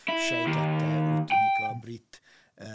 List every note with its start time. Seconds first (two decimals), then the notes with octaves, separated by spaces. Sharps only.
0.08 E4
0.46 D#2
1.32 G5